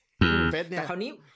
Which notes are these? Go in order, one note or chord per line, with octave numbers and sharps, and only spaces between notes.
E2